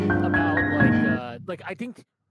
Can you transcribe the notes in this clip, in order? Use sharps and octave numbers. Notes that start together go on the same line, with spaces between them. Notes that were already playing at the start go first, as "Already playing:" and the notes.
Already playing: G2 F3 G#3
G6
G#6
A#6
G#2 D#3 A#3 G#6